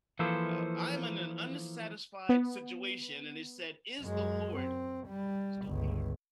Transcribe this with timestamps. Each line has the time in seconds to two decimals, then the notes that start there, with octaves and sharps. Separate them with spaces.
0.19 E3 F3 A#3 E4 A4 C5
2.29 B3
4.02 F#2 G#3
4.57 C4
5.08 G3
5.65 G1 C#2